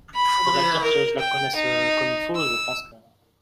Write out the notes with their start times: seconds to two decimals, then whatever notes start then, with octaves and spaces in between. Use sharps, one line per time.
0.15 B5
0.84 A#4
1.19 G5
1.56 D#4
2.36 E6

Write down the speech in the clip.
Il faudrait, dire euh, que je la connaisse euh, comme il faut, je pense qu'il